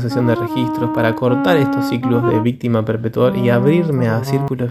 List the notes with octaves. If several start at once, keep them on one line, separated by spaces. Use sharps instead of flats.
C#4
D#4
F4
D#4
C#4
C4
C#4
F4
D#4
G3
F3
D#3
C3
C#3